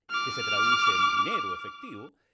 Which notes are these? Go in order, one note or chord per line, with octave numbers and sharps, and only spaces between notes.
D6 F6